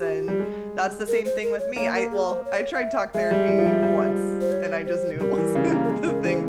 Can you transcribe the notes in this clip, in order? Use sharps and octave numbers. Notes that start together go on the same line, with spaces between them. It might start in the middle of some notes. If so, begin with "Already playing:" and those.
Already playing: F3 G4
G3
G#3
A#4
C5
A#4
C#5
A#3 C#5
A#4
G#4
C5
C#5
F5
E5
G#3 E5
G3
G3
F3
G3
G3
C5
C#5
C5
G3 A#4
E3
C#3
A#3
A#4
G#3 G#4
C#3 A#4
E3 C5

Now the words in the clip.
And that's the same thing with me. I, well, I tried talk therapy once and I just knew it mm. wasn't the thing